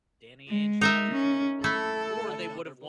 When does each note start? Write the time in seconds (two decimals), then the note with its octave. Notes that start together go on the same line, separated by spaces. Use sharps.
0.48 G#3
0.81 D#4 A#4 E5
1.12 C#4
1.64 A3 E4 A4